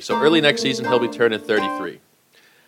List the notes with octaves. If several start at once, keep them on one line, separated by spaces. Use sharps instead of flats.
A3 C5 F5 A#5 D6
A#3
A3
A#3
A3
D4 C5 F5 A#5 D6
D4 C5 G5 C6